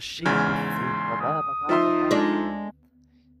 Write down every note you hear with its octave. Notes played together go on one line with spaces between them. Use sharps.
E2 G#2 C#3 F6
C6
D#6
F3 D#4 F4 E5 C6
G#3 D4